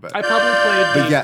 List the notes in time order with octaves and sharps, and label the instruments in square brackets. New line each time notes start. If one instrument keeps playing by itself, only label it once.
[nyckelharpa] F4 [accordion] D5 G6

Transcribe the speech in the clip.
But I probably played The yeah.